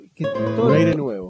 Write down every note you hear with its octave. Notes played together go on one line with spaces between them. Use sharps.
C#5
A2 E3 G#3 C5
B4
B4
A2 E3 G#3 C5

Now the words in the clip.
Que todo, Un aire nuevo.